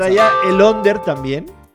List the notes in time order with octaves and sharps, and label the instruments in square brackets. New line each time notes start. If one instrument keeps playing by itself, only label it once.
[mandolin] G4 A4 C5 D#6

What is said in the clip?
traía el under también.